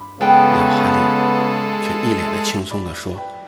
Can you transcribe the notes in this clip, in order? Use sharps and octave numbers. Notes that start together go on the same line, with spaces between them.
C#3 G#3 B3 A4 B4 G5